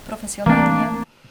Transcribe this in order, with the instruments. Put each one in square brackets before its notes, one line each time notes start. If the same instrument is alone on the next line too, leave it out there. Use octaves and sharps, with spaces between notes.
[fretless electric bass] E3 A3 C4 [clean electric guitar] A#3 D4